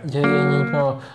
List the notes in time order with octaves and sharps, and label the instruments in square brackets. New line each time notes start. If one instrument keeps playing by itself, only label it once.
[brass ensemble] F#3 F#4 [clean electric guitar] A#3